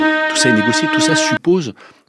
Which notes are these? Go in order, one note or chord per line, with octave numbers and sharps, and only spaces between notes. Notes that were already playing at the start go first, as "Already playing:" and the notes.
Already playing: D#4
D#4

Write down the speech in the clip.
tout ça est négocié. Tout ça suppose